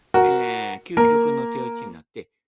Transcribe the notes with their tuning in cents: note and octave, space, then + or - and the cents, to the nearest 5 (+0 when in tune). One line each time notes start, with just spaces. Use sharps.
F#4 +0 A#4 +0
A#3 +0 A#4 +0